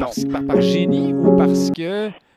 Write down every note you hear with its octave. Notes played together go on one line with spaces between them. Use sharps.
C#3
F#3 C#4 G#4 C#5
C#3
F#3 C#4 G#4 C#5